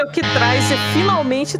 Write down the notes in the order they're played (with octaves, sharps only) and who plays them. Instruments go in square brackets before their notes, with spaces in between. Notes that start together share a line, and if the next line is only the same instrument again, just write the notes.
[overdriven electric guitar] G#2 G#3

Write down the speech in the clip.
é o que traz, e finalmente